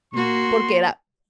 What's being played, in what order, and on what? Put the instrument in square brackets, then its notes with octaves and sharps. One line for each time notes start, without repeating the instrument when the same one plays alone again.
[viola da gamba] A#3 F#4 [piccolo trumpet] C6